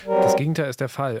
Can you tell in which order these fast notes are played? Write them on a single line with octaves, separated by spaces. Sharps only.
G3 A#4 F#3 C4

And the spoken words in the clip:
Das Gegenteil ist der Fall.